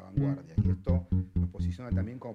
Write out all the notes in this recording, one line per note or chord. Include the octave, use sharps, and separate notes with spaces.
C#3
G#2
F#2
F2
F#2
F2
F2
F#2